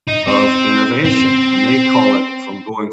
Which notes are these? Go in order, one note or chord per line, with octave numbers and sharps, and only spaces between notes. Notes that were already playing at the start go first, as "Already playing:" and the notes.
D#4
C4
C4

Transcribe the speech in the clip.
of innovation. And they call it from going